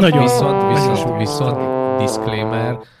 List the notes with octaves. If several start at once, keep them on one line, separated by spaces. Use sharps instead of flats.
B3
G3
E3
D3
C3
A2
A2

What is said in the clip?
nagyon, viszont, nagyon viszont, viszont disclaimer,